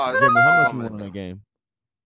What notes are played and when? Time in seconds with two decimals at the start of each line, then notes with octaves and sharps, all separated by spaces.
0.14 C5
0.21 C#5
0.28 D#6
0.36 F5